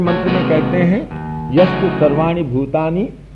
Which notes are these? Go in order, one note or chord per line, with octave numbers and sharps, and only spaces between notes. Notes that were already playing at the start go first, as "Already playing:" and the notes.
A#2 A3 F#4 C#5
C3 D#3 G#3 A#3 B3 F#4
D#2
C#3 E3 F#3 A3 D#4 F#4